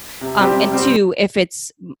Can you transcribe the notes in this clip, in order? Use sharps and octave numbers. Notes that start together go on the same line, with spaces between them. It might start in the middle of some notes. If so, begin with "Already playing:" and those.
C3
G3 C4 G4
C3
G3 C4 G4